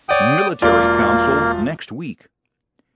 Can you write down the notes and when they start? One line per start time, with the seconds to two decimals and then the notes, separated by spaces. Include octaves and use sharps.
0.09 C#5 D5 F#5 G5 D#6
0.62 E1 A#3 F4 D5